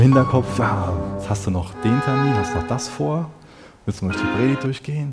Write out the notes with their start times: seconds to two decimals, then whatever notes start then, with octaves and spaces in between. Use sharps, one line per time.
0.12 F#1 G2 C3 C#6
1.75 B3 G#4
4.10 G#3 C4 D#4 F4 F6 D#7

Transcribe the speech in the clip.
Hinterkopf, ja, hast du noch den Termin, hast noch das vor, willst du noch die Predigt durchgehen,